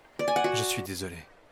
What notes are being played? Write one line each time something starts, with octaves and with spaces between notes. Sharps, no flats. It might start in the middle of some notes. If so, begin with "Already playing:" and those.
D5
G#5
F#5
F#4